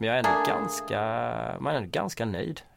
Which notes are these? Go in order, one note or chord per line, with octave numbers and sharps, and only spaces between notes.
A3 A#3 D4 G#4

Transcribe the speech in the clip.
Men jag är ändå ganska, man är ändå ganska nöjd.